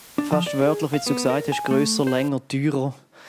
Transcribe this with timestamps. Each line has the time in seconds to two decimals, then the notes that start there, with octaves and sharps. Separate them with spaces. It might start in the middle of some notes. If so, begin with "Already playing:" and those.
0.18 D4
0.32 F3
0.46 D5
0.61 G#4
0.94 F5
1.06 B3
1.30 A#4
1.52 G#5
1.71 A3
2.07 C5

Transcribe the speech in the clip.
fast wörtlich, wie du gesagt hast, grösser, länger, teurer.